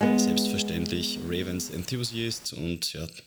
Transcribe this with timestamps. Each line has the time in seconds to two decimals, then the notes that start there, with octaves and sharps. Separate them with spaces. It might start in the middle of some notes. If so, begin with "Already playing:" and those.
0.01 G#3 B3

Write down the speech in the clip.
selbstverständlich Ravens Enthusiast und ja,